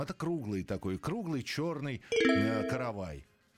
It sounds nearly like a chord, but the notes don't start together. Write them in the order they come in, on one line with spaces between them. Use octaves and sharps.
A#4 A4 E4 C4 E5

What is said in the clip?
Это круглый такой, круглый черный э, каравай.